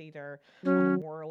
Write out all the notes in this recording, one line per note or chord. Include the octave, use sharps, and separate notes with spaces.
F#3 C#4